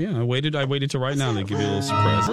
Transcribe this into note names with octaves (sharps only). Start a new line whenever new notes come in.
C#3
G#2 D#5 E5 A#5 E6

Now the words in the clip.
yeah. I waited. I waited till right now to give you a little surprise. I